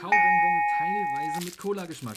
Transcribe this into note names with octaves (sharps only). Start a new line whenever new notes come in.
G#5 A#6 C#7 D#7